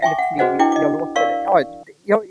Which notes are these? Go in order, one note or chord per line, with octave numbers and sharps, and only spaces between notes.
E5 G5 G#5 C#6 D6
F#5
F#4 G#4 B4 C5 D#5 F#5
D4 E4 D#5 G5 D6
D#5 D6
A#4 D5 F5 C#6 E6